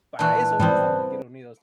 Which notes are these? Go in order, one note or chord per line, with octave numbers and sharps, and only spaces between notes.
A#2 E3 F#4 A5 F#6
G#2 E3 G3 B3 C4